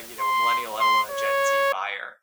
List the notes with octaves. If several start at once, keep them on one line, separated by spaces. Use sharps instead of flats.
C6
C6
C#5